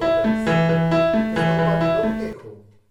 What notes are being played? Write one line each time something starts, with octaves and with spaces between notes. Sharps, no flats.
E4
A3
E3
E3
E4
A3
E3
E3
E4
A3